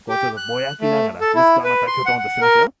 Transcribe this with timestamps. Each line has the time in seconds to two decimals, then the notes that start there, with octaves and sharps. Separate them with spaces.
0.09 G4
0.37 F#6
0.81 A3
1.21 A4
1.35 E4
1.64 B4
1.87 C6
2.06 F#5
2.19 F#5
2.41 A#4